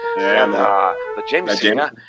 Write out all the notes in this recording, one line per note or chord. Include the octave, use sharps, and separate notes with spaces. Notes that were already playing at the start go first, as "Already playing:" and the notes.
Already playing: A#4
B4
A4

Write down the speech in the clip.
é, né, né? Da, da Jameson, né?